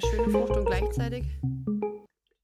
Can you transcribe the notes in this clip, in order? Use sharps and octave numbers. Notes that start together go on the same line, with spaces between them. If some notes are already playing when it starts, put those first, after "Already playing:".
A#1 A#4
A#4
G#3
G#4 C5
A#1 G#4 C5
A#4
A#1
G#4
C3
C#2
C3
G#3
G#4